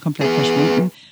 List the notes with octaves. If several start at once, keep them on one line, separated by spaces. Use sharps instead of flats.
B3 G#4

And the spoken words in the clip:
komplett verschwunden.